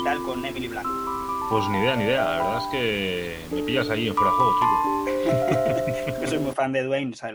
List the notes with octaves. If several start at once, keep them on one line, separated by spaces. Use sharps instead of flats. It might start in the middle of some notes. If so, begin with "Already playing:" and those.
Already playing: C4 F4 A4 B5 D6
C4 E4 G4 C6 E6
B5 D6
B5 D6
A5
G5 B5
F5 A5
D5 F5
D4 G4 E5 G5
G5 B5
D4 A4
B5 D6
B5 D6
A5 C6
D4 G4
C5
E5
F5
C5 E5
B3 D4 G4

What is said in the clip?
tal con Emily Blunt. Pues ni idea, ni idea. La verdad es que me pillas ahí en fuera de juego, chico. que soy muy fan de Dwayne, ¿sabes?